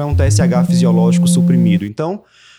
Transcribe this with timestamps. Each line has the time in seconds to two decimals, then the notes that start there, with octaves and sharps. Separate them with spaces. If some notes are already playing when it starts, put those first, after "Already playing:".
0.12 F2
0.26 G#2
0.40 F3
0.55 F3
0.69 F3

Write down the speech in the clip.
é um TSH fisiológico suprimido. Então,